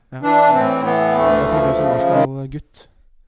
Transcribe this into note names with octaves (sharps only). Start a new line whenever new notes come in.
E3 D4
A2 C4
E3 B3
D2 A3
F3
C#3
D#3 G#3